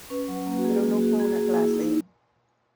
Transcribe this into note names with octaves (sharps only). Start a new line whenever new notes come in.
C#4 B4
F#3
A#3
F#4
A#3 G#4
A#3
F#4
A#3 G#4
A#3
E4
D#4